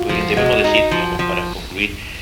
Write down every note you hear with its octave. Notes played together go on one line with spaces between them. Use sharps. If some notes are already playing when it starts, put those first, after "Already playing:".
Already playing: F4 F#4
F3
G#3 F#4
D#4
F3
F3